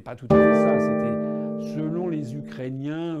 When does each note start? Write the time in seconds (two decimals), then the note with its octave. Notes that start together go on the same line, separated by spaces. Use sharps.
0.30 D#3 A3 G4 D5